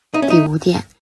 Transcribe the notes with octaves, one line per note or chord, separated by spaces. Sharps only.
D#4 E5
C#4
D#4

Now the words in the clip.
第五点，